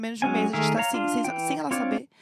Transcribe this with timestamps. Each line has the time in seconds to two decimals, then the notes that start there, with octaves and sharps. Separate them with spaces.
0.22 F#3 G#3 C#4 G#5
0.53 D#3 A3 G#4 A#4 E5
0.77 C#5 F5 A#5
0.94 D4 F4
1.24 E3 G5
1.71 C4 D4 F4 C#5 D5